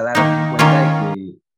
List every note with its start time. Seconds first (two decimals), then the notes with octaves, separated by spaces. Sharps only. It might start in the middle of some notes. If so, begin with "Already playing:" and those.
0.15 D#3 A#3 D#4
0.59 D#3 A#3 C#4 F4